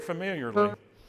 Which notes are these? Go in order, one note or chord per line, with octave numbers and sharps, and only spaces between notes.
G#3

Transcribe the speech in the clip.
familiarly.